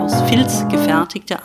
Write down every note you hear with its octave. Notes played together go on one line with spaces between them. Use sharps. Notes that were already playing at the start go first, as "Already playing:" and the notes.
Already playing: G#3 D4 F#5 G#5
B2 F5
B2
G#3
D4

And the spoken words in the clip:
aus Filz gefertigte